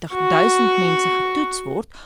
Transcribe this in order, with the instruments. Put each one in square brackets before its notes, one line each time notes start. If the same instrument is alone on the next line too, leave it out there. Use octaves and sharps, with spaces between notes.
[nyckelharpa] F#4 C#6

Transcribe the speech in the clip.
000 mense getoets word